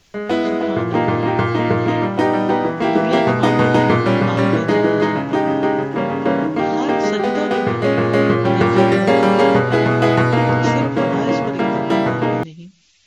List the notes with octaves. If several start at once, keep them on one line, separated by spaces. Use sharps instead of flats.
G#3
B3 E4
G#3
B3 E4
A#2
A#3 D#4 G4
A#2
A#3 D#4 G4
A#2
A#3 D#4
A#2
A#3 D#4
G3
B3 D#4 G4
G3
B3 D#4 G4
E3
A#3 E4 G4
E3
A#3 E4 G4
B2
G#3 B3 D#4
B2
G#3 B3 D#4
A#2
G3 C#4
A#2
G3 C#4
E3
G#3 D#4 G#4
E3
G#3 D#4 G#4
C#3
G#3 D#4 G4
C#3
G#3 D#4 G4
C#3
E3 G3 A#3 C#4
C#3
E3 G3 A#3 C#4
D#3
A#3 D#4 G4
D#3
A#3 D#4 G4
G#3
B3 G4
G#3
B3 G4
A#2
G#3 C#4
A#2
G#3 C#4
A#2
G3 C#4 G4
A#2
G3 C#4 G4
G3
A#3 C#4 G#4
G3
A#3 C#4 G#4
B2
G#3 B3 E4 G#4
B2
G#3 B3 E4 G#4
B2
A#3 D#4
B2
A#3 D#4
C#3
E3 A#3 C#4
C#3
E3 A#3 C#4
C#3
G3 A#3 E4
C#3
G3 A#3 E4
B2
A#3 D#4 G#4